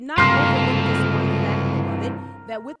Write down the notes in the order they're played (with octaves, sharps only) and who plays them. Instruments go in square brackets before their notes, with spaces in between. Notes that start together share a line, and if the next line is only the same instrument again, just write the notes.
[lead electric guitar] C#2 [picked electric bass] G2 C3 [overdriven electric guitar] F4 A4 [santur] A#4 C6